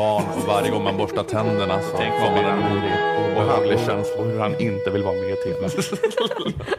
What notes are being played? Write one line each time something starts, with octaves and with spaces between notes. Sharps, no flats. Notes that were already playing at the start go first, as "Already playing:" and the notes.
E3 A#4
E3 B4
E3
D#3
E3 G#4
D#3
E3 E4
E3 G#4
A#4
B4
D#3 B4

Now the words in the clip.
barn och varje gång man borstar tänderna så, får man en Miri o- och, han, obehaglig och, hur, känsla. och hur han inte vill vara med i tv.